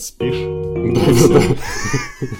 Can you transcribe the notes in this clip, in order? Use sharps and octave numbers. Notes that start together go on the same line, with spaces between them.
F2 D#3 F#4 A#4
F2 F3 F4
F#4
F4
F#4
F3 F#4 A#4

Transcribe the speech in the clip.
спишь?» Да, да,